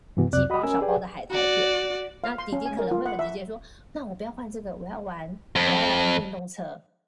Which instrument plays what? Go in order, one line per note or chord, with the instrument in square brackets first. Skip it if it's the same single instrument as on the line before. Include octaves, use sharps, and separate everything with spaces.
[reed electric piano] G2 C3 E3 B3 F#4
C2 F2 C3 C4 D5 F#6
F#4 D#5 B5 D#6
C#4 A#4 G#5 E6
G4 G#4 B4 D5 G5 G#5
[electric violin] F#4 D5
[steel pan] F5
C6
C#4
G#5
A#4
F4
F#5
E5
[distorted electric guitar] F2